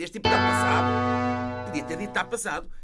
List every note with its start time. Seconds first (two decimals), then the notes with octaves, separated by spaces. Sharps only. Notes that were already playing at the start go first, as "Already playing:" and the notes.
0.25 G2 B2 B3 A4